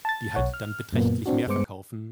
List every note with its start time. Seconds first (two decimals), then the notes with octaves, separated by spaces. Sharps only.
0.05 A5 A6
0.35 B1 C#5 F#5
0.54 F6
0.93 F#2 A#2 A#3 B3
1.26 C4 D4 F#4
1.47 G2 G#3 B3 C5 D6 C#7